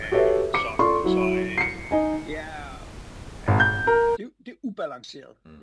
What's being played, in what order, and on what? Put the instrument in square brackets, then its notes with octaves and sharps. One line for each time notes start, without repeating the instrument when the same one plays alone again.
[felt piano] F#4 G4 A4 B4 C#5 E5
D6 C#7
F4 A4 D5 C6 C#6
F#3 E4
C7 C#7
D#4 D#5 G#5
[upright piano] G#1
G6
A#4